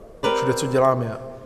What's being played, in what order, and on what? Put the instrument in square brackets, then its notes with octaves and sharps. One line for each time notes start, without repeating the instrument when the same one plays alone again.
[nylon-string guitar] C4 G4 A#4 B4 D5